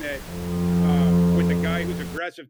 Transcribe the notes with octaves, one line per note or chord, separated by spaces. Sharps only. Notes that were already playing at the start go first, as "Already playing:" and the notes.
F2 F3